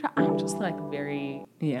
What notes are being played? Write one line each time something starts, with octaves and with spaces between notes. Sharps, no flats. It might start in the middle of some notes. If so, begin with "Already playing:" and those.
D2 E3 G3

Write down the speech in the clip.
Try, I'm just like very Yeah.